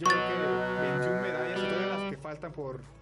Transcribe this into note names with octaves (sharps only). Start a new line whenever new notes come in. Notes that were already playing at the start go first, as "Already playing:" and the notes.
B2 F#3 F#4 D#5 C#6 F#6 A6
G3